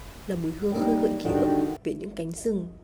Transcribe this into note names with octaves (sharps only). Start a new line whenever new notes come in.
G3 A#3 D#4
D3 D#3 G3 D#4 F#4 G4